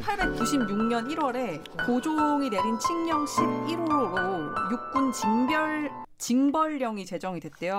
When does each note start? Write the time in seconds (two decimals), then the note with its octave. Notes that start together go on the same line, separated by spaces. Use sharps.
0.21 D3 F#3 C4 F#6
0.41 E6
0.61 F#6
0.80 E6
1.79 F#6
2.18 E6
2.58 B5
2.84 C6
3.11 D6
3.37 B2 A3 D4 C6
3.90 D6
4.17 F#6
4.56 E6
4.96 C6
5.22 A5
5.48 B5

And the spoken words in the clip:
1896년 1월에 고종이 내린 칙령 11호로 육군 징별 징벌령이 제정이 됐대요.